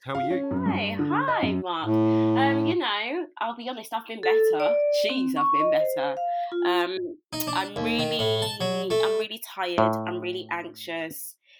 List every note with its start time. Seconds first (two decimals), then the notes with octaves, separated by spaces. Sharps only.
0.15 F5
0.31 C#4
0.51 F#2
0.66 G2
0.99 D3
1.28 D#5
1.42 F#2
1.83 A2
4.23 A4
4.60 D5
5.10 C4
5.37 C#6
5.60 D#5
5.80 C5
6.17 F5
6.52 F4
7.33 D#4
7.47 D4
7.76 D#2
7.99 D#3
8.19 A2
8.42 A5
8.61 F#3
8.90 A3
9.78 A2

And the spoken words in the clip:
How are you? Hi, hi, Mark. Um, you know, I'll be honest, I've been better. Jeez, I've been better. Um, I'm really, I'm really tired. I'm really anxious.